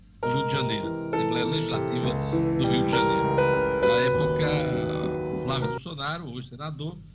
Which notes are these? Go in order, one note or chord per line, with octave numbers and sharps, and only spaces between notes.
G#3 A#4
C3
E3
E3 A4
E3
C3
C#2
E3
G3
G3 A#4
C#2
B4
C#3
F#3 B4
D#2
D#3
F#3
F#3
F#3
A#4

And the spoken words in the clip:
do Rio de Janeiro, Assembleia Legislativa do Rio de Janeiro. À época, Flávio Bolsonaro, hoje senador,